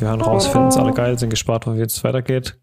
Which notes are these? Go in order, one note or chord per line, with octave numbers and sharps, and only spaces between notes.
E4
G3
C#4
C4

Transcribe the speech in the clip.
Wir hören raus, finden es alle geil, sind gespannt, wie es weitergeht.